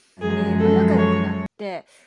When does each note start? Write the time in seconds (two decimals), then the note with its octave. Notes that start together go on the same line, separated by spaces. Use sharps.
0.20 F#2 F3 G#3 G#4
0.59 A4
0.97 C#5